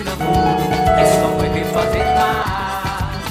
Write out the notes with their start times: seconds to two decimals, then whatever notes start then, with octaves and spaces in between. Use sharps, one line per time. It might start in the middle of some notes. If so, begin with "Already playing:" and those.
0.20 D#3 F#3 A3 F#5
0.46 G#5
0.71 F#5
0.87 E5
0.97 D#3 F#3 A3 D#5
1.73 B2 A3 E5
2.00 F#5
2.26 F#5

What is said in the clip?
namoro, que só vai te fazer mal.